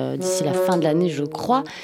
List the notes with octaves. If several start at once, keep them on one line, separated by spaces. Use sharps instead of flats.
F#3
F#3
D#3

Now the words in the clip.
d'ici la fin de l'année je crois